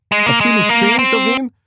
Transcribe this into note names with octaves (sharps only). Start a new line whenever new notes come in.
G#3
A#3
G#3
A#3
C4